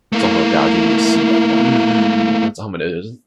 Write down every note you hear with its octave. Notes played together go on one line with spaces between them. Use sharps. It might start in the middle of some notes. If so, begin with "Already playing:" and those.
A3 A#3 E4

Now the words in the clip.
钟楼掉下去，这个戏啊，这样。嗯嗯嗯，那哈姆雷特就说